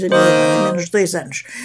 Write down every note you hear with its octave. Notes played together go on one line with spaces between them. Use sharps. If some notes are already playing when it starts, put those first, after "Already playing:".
D#3 A#3 C5 D#5